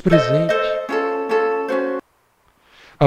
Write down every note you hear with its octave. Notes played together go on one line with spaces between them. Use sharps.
A4 C5 D#5
A4 C5 D#5
C#4 F4 A4
C#4 F4 A4
C#4 F#4 C5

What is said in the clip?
presente. A